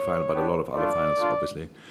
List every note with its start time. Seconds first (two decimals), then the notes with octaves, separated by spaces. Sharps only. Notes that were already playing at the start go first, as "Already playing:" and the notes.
Already playing: C#5
0.33 B3 D4 G4
0.75 A3 D4 F4 D5
1.17 A3 D4 F4